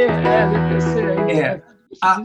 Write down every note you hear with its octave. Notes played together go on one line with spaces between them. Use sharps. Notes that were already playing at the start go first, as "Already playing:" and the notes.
Already playing: G#4
E2
E3 F#4 B4
E2
E2
E3
E3
E3
E3 E4 G#4